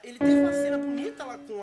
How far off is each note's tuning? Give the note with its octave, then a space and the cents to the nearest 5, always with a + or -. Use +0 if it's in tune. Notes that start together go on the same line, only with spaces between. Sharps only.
C#4 +40